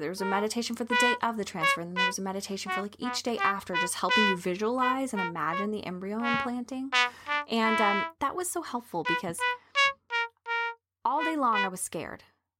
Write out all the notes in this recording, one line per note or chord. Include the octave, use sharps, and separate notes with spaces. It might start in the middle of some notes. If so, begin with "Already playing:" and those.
A#4
B4
C#5
B4
F#4
B3
G4
B4
B4
B4
A#4
C#5
C#4
B3
D4
E4
B4
B4
C#5
A#4
A#4
B4
B4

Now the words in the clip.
There was a meditation for the day of the transfer. And then there was a meditation for like each day after, just helping you visualize and imagine the embryo implanting. And um, that was so helpful because all day long I was scared.